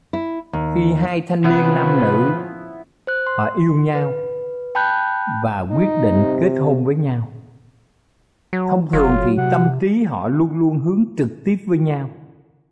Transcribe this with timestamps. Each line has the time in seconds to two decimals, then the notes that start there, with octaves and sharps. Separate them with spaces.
0.13 E4
0.53 D#2
1.44 C3 F3 B3 C#4 E4 B4
3.07 C5 F#6
3.27 C6
3.95 B4
4.75 G5 A5 B5 F#6 G6
5.71 D#4
6.10 C3
8.53 F#3
8.93 F#1 F#3 F4
9.38 C3 F#5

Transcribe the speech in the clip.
Khi hai thanh niên nam nữ, họ yêu nhau và quyết định kết hôn với nhau, thông thường thì tâm trí họ luôn luôn hướng trực tiếp với nhau.